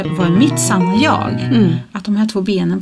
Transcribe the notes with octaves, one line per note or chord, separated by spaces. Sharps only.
D#3
D#3
B2
E4
F#3
A#4
G#2
D#4
B2
B2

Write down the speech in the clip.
vad- är mitt sanna jag? Mm. Att de här två benen